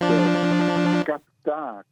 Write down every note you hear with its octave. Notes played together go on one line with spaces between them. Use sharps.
F3 D4